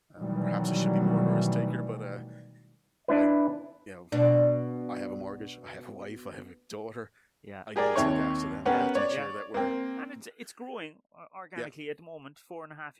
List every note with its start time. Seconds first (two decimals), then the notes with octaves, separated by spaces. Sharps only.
0.17 B2 D#3 E3 F#3 G3 A3
3.08 D4 E4 B4
4.12 B2 D4
7.76 G4 G#4 A#4 D5 G5
7.96 D#2 C3 C#5 C#6
8.66 B3 C#4 G4 A#4 F#5
8.95 C#5 D5
9.54 A#3 C4